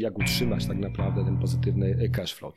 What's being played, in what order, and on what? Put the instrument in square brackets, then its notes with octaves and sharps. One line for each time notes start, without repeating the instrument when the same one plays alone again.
[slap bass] A#1 A#2 C#3
E1